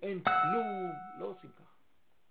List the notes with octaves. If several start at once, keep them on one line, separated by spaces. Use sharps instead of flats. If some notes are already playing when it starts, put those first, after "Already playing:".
F#5 E6 F#6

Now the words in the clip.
אין כלום, לא עושים ככה.